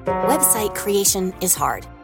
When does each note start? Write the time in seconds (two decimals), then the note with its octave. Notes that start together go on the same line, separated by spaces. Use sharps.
0.07 F#3
0.23 F#3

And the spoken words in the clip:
Website creation is hard,